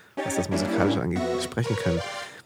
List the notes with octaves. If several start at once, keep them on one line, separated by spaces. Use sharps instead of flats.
C#4 D#4 G4 C#5 A6
G3 A#3 C#4 D4 E4
F2 B3 F#4 E5 C#6 A#6
A#4 B4 C#5
D5 F5 G5 C6